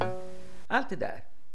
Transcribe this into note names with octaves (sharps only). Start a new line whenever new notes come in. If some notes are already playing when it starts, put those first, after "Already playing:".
F#3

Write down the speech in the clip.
Mm. Allt det där